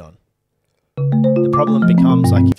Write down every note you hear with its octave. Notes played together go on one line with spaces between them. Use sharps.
C#3
A3
C5
F4
D6
A3
F3
C4
B2
G2
C4